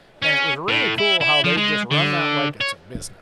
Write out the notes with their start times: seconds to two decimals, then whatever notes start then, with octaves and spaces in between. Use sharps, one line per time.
0.22 C#4
0.68 A2
0.98 E4
1.21 E4
1.44 F3
1.57 G#3
1.91 D3
2.61 C#5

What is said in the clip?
and it was really cool how they just run that like it's a business.